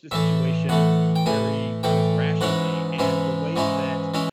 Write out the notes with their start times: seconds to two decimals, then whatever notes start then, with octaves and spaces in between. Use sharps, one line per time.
0.11 A2 E3 A3 E5
0.69 A2 E3 A3 F#5
1.16 G5
1.26 A2 E3 A3 G#5
1.83 A2 E3 A3 G5
2.41 G#2 E3 G#3 C#4 E4 F#5
2.99 G#2 E3 G#3 C#4 E4
3.56 G#2 E3 G#3 C#4 E4
4.14 E3 G#3 C#4 E4